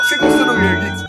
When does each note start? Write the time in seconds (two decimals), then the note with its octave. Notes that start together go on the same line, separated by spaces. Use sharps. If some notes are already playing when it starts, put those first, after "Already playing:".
Already playing: F#6
0.21 D#3 A3 D4 F#4
0.56 F#2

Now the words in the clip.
Você gostou do Weird Geeks?